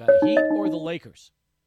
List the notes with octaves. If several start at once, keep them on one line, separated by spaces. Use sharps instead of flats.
C#5
D#4
D#5
D#4
D#4